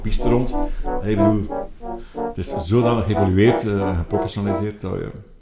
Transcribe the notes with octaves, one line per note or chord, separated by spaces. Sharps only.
B2 A#3 D4
E3 B3 D4
D3 F#3 B3
E3 A#3 E4
C#3 G3 A#3 C#4
A#2 F#3 A#3
D3 F#3 A#3
C#3 E3 G3
E3 A#3 D4
E3 B3 E4
E3 G3 A#3
C#3 F#3 B3 D4
A#2 F#3 A#3 E4
A#2 G3 A#3 E4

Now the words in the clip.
piste rond. Ik bedoel, het is zodanig geëvolueerd eh, en geprofessionaliseerd. Je-